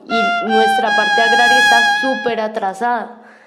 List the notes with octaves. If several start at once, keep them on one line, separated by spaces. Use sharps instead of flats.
F5
G5
G#5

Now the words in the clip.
y nuestra parte agraria está súper atrasada.